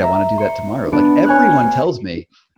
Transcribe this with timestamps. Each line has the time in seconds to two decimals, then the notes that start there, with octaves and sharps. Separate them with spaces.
0.02 E5 A#5
0.38 C6 C#7
0.92 B3 D4 D7
1.26 C#5 G#5 F6 F#6